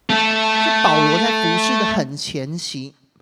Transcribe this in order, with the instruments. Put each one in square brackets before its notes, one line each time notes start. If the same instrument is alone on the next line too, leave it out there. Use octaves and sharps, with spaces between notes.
[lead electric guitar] A3 A4